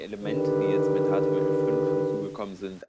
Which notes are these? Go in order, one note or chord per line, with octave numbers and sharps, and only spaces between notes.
D3 D#3 G4 B4